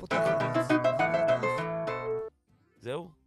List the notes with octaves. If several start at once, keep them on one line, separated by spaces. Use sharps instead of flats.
A2 E3 A3 C4
G3 B3
B2 G3
C4 E4
B2 D#4 F#4
C5 E5
A2 E3 D#5 F#5
C5 E5
B2 C5 E5
A4 C5
A2 E3
B2 A4 C5